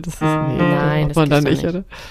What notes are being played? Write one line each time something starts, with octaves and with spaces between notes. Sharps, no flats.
D#3
F3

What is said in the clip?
Das ist, nee, Nein, das macht man das da gibt's nicht, oder?